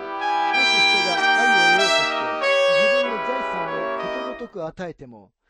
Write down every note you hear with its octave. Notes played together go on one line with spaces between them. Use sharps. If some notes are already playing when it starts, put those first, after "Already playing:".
Already playing: G3 B3 E4 G4
G#5
A#3 E4 G4 G5
A#3 D#4 G4 G5
A#3 D#4 G4 E5
D#5
B3 G4 C#5
G#3 C#4 E4 G4 B4
A#3 C#4 E4 G4 C#5
D#5